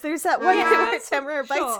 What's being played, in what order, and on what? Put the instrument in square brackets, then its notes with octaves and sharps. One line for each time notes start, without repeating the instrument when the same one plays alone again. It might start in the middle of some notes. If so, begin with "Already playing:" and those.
[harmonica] A#3
[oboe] E4